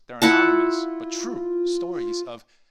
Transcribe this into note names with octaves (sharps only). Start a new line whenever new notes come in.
E4 F4 F#5 A5